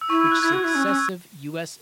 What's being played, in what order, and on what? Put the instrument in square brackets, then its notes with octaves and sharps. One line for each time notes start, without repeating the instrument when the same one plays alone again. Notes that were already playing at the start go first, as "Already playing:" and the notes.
[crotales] E6
[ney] E4 [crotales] C#6
[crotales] E6
F#6
[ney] E4 [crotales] G#6
[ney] F#4
E4
C#4
C#4